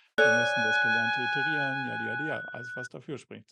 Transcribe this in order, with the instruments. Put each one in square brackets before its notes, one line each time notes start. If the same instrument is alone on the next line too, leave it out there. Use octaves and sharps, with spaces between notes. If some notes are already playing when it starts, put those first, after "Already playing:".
[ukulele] A4 C#5 D5 [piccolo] G#5 [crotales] F#6